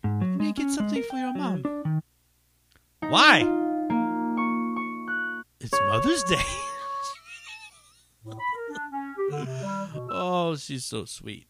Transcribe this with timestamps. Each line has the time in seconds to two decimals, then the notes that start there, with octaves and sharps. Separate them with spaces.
0.04 G#2
0.21 F#3
0.40 G#3
0.57 C#4
0.80 G#3
0.96 A#4
1.10 G5
1.35 F#3
1.65 D4
1.85 D#3
3.02 D#4
3.40 F4
3.90 A#3
4.37 C#6
4.76 C#6
5.08 F#6
5.73 C#5
8.23 A2
8.39 B5
8.54 A#4
8.69 D4
8.89 C#4
9.17 G4
9.30 D3
9.43 C3
9.62 G3
9.91 B2
10.09 E6